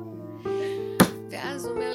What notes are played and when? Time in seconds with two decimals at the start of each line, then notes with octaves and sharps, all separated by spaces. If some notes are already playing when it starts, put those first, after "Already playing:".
Already playing: A2
0.12 F3
0.45 A2 G4
0.77 A3
1.11 A2
1.43 F3
1.64 A#4
1.76 A4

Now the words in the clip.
ואז הוא אומר